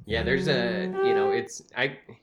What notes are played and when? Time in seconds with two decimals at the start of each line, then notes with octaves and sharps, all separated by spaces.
0.17 F#3
0.96 G4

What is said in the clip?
Yeah, there's a, you know, it's I